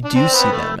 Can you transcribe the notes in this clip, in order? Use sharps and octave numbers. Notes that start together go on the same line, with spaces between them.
D4
C4
B3
A3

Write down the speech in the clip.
do see them